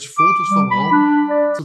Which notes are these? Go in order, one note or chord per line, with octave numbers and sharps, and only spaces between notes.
D6
G3
B5
D4
D5